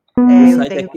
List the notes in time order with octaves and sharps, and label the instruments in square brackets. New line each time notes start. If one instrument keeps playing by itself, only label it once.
[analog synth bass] B3